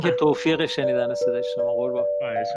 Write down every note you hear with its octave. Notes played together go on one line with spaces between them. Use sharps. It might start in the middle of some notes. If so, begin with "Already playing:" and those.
B4
A#5
D5
B4
D5
D5
F5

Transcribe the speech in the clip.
که توفیق شنیدن صدای شما قربان. خواهش